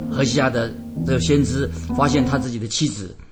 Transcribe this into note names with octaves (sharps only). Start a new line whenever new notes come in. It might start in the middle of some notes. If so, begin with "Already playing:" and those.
Already playing: D#2 D#3 A#3 C4
A3
E1 E2 B2
B3
C4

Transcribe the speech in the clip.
何西亚的这个先知发现他自己的妻子